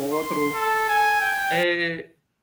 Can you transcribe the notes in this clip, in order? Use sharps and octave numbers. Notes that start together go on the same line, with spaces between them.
C6
A4
G#5
G5